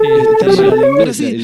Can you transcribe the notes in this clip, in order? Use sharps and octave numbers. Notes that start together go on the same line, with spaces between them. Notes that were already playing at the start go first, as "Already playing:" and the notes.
Already playing: A4
G4
G4
A4
C#5